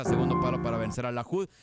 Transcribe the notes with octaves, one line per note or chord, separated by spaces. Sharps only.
D#2 D3 F3
C6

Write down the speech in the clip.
a segundo palo para vencer a la Jud.